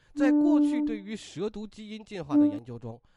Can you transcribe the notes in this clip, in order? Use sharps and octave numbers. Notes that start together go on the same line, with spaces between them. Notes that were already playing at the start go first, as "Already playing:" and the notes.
D4
D4